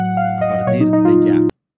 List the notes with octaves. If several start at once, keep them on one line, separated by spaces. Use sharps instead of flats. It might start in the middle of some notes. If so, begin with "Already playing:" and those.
Already playing: A2 F#3 F#5
F5
D#5
A#2 F#3 C#5
D#4
D#4
F4